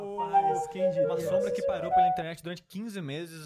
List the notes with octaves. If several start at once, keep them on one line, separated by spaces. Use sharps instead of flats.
A#5
G5
A#4
C#5
C#5
A#4
B4
D5
C#5
B4
B4
C#5
D5
E5
F#5